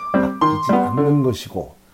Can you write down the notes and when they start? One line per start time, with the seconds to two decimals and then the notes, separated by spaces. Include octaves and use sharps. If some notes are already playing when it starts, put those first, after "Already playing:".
Already playing: D6
0.14 G3 C4
0.41 D#3 C6
0.69 G3 B3
0.97 D3